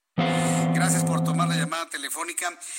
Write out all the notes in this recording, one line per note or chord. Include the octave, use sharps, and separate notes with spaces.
E3 B3 C4 C5 F5